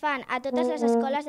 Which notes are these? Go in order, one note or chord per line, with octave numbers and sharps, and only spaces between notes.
B3
A#3